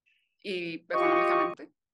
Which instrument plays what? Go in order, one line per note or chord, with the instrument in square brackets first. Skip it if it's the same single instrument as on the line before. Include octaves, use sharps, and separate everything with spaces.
[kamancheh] F4 [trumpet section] G4 D#5 [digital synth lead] C#6